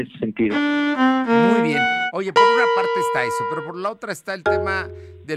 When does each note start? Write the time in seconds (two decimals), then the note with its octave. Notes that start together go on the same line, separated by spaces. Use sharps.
0.50 D4
0.97 C4
1.27 A#3
1.74 F#5
2.36 A#4 B5
4.46 F2 F#4 G#4 D#5 G#5 F6